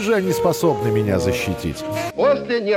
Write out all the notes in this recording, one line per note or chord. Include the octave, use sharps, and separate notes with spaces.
A#4
G#4
B2
A#2
D#4
C#2